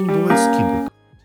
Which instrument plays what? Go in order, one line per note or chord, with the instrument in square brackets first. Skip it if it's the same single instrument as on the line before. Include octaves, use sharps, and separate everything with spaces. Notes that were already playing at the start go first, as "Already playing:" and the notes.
Already playing: [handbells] G4
[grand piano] G3
[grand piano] A#3 [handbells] C#4